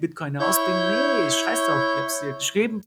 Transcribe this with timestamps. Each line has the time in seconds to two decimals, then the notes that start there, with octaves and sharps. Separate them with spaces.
0.40 E4 C#5 G6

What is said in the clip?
Bitcoin herausbringen? Nee, scheiß drauf. Ich habe es dir geschrieben,